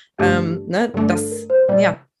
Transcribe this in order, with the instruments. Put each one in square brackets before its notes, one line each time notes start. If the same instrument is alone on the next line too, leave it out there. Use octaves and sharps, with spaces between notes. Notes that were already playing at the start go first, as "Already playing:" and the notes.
[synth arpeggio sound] G2 D3 A3 D4 [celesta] G4
[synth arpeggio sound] G2 D3 A3 D4 [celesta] A4
[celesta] A4
A#4
C5
[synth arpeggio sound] A#2 G3 A#3 [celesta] D5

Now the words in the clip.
ähm, ne, dass ja